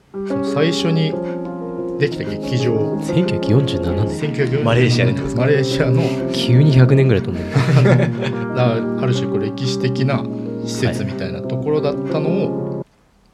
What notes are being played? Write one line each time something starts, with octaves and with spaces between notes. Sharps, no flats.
G3
C#4
G#4
G3
G3
C#4
F3
C4
F4
A#4
F3
C4
D#3
G#3
C#4
G#4
D#3
G#3
F3
G#3
C#4
G#4
F3
G#3
D#3
A#3
F4
D#3
D#3
A#3
C#3
G3
C4
G4
C#3
G3
C3
F3
A#3
D#4
C3
F3
G3
A#3
D#4
A#4
G3
A#3
A#2
G3
A#3
D#4
A#2
G3
G3
C#4
G4
G3
G3
C#4
A#2
G#3
D#4
A#4
A#2
G#3
C3
G3
C4
C3
C3
G3
C#3
F3
G#3
C#4
C#3